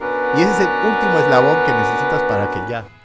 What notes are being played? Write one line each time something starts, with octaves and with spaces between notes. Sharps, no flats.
B3 C#4 D4 F#4 A#4 B4